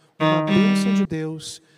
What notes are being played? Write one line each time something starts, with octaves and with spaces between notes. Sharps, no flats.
D#3
G3